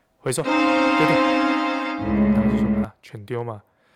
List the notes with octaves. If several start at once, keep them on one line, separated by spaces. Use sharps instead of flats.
C4 C#4 D#4 C5 F5 C6
C#2 A2